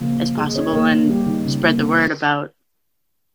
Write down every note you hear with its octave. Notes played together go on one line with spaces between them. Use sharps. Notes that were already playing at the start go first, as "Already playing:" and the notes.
Already playing: C#3 F3 A#3
G#3 G#4
C#4 C#5
A#3 A#4
D#3 A#3
G3 G4
D#3 D#4
C#3 C#4
A#3
C4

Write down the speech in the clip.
as possible and spread the word about